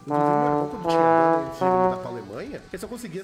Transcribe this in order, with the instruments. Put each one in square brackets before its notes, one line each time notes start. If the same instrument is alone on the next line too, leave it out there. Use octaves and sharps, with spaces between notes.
[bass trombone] D3
E3
F#3